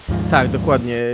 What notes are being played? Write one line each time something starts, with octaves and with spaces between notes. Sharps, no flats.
D#2 G#2 F3